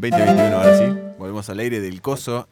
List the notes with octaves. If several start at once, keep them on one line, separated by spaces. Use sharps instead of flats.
F3 F5
E5
G3 F5
A3 E5
G3 D5